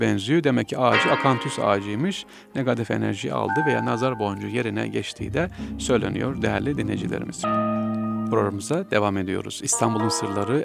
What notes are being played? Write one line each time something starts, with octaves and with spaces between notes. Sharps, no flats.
D#3 G#3 C#4 A#4 C5 G5
G5 A5 F#6 G6
C#2 G2
C#2 A3 B3 C#4
F1 B1 C#3
E1 A#1 F3 F#3
C2 B3 C4
A#2 D#3 F3 F#3
A2 D#5
A#3
E4 A#4 G#5 D#6